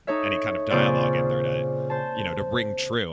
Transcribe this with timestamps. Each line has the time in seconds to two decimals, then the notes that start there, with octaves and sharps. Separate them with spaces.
0.07 D#4 A4 C#5 E5
0.70 A#2 C#3 C4 G#4 C5 D5
1.90 C5 A5